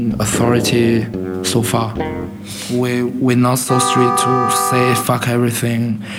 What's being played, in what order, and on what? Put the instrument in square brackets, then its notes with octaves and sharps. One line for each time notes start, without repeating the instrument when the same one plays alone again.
[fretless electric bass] B1
F2 G#2 B2 D3
F#2
F1 F2 A2 D#3
[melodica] B3 G4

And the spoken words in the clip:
authority so far. We we're not so strict to say fuck everything